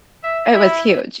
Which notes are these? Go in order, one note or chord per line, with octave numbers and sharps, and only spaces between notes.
E5
E4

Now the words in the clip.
It was huge.